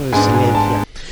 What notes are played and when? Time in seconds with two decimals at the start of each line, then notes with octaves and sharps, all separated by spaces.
0.13 G#2 G#3 B3 D4 G#5
0.35 G#5
0.55 A5